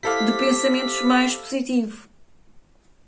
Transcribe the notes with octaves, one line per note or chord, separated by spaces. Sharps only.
E4 G4 A4 C5 F5 D6 B6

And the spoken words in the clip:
de pensamentos mais positivo.